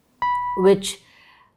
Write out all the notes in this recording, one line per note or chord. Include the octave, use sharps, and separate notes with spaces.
D#1 B5